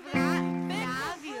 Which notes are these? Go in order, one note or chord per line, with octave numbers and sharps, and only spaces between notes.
F3 C4 C7 D7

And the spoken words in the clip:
Deci, Fra- pe Flavius.